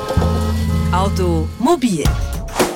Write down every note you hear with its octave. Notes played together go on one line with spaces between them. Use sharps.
E2 E3 G#3 A3